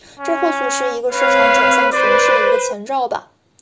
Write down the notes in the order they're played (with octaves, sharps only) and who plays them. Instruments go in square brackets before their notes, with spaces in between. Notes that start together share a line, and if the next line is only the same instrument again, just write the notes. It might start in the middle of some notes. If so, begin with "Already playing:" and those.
[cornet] C#4
[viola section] C4 C#5 F5 [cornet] B4
[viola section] B4 C5 [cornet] D5